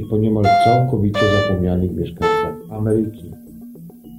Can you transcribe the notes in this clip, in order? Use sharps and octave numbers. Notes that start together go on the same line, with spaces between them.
F5
D5
A4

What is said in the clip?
po niemal całkowicie zapomnianych mieszkańcach Ameryki.